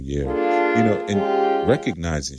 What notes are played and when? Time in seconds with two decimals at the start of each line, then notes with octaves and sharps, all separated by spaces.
0.24 G3 A#3 D4 F4 G#4 A4
1.12 G#3 C#4 F4 G4